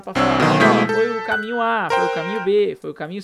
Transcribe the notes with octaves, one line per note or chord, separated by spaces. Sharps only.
C2 C4 D4 C#5 E6
B2 D3 D#3 F#3
B2 G#3 A3 E4 G6 B6
A4
F#6
A#4 C5 G5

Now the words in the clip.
pra falar, ó, oh, foi o caminho A, foi o caminho B, foi o caminho